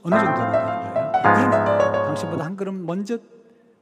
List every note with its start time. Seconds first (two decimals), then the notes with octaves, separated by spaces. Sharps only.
0.12 A2 F3 A3 C4 E5
0.26 G5
0.40 F5
0.53 E5
0.68 F5
0.96 E5
1.14 F#5
1.24 G#2 F3 G#3 B3 F5
1.52 E5
1.66 D5
1.80 C#5
1.94 C#5